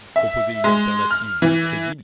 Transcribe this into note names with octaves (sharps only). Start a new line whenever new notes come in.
E5
G#3
F6
E3